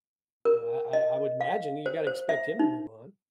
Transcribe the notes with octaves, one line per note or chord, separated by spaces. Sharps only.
A#4
D#5
F5
C5
C5
E5
D#4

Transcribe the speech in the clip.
you know, I, I would imagine you got to expect him to move on.